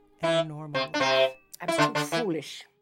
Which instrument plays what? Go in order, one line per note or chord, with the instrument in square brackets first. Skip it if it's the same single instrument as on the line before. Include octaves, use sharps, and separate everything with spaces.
[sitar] E3 E4
C3 C4
D4
C3 C4
E4
D3 D4
D3 D4
E3 E4